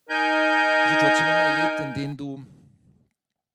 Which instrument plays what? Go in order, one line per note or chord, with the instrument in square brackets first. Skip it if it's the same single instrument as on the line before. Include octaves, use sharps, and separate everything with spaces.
[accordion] D#4 G#5 G6 [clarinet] A#4